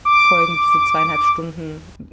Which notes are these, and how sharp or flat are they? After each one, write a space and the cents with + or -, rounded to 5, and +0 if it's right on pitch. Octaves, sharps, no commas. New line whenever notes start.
D6 +0